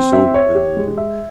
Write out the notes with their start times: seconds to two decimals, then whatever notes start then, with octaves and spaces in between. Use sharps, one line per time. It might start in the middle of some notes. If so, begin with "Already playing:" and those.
Already playing: C4
0.13 E5
0.34 C#5
0.55 G4
0.77 G#3
0.98 E5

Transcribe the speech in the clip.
så øh,